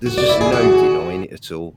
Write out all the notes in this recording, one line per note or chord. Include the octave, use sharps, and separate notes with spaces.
F#4
D5
E4
G#4
F#4